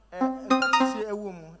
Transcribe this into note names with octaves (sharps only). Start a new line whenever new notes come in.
C4
C4 D#6
F6
A#5 D#6
C4